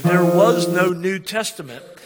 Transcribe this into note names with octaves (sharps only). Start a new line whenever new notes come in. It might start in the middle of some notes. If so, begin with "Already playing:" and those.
E3 F3 C#4 A4 C5 D#5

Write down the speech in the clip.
There was no New Testament